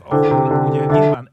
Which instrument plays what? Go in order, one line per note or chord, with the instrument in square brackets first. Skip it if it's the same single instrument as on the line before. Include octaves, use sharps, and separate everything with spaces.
[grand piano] D3 [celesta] E4 A4 C5 G5 D6
[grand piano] C3
D3
[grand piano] D3 [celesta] A4 E5 A5